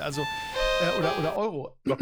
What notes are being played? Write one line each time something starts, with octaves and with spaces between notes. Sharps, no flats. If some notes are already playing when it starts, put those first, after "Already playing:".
A5
C5 D#5
G4 G#4